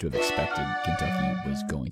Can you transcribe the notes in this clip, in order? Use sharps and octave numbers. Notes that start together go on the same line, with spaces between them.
D4 F4 F#4 B4 E5
D5 F#5 F6
F#3
G#3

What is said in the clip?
to have expected Kentucky was going